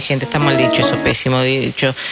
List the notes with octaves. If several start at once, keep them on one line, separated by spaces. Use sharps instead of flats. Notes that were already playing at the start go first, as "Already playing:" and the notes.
A#3
E4 E5
A#3
E5
D#4 D#5
D3
C#4 C#5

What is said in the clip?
gente, está mal dicho, eso pésimo dicho,